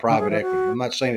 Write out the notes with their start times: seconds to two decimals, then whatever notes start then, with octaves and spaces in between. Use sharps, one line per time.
0.08 D3
0.19 G#4
0.30 E3
0.41 F#4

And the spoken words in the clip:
private equity. I'm not saying